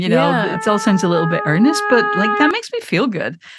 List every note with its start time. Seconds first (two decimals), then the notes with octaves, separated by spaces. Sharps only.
0.20 A4
1.12 G#4
1.58 G#4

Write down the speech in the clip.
You know, yeah. it all sounds a little bit earnest, but like that makes me feel good.